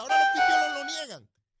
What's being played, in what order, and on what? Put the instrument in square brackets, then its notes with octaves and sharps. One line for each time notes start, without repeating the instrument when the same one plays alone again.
[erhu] G5
F#5